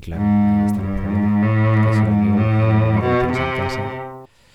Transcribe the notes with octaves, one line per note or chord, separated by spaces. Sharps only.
G#2
G2
G#2
A2
G#2
A2
B2
C3